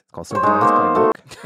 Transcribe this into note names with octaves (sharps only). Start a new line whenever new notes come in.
C5 C#5
G#3 D#4
A#3 B3 C5
A3 F#4